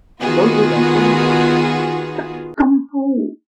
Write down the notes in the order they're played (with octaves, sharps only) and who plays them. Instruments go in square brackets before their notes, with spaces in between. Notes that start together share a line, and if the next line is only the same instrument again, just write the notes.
[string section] D#3 B3 F4 F#4 G#4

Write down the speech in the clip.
đối với bề trên. Rất công phu,